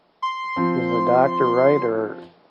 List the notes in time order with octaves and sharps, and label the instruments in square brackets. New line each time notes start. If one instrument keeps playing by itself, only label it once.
[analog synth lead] C6
[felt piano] F3 C4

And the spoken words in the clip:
Is the doctor right or